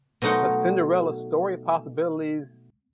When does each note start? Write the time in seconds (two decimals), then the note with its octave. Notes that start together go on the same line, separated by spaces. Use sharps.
0.22 B2 F#3 A3 D#4 F#5 C6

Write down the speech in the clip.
the Cinderella story possibilities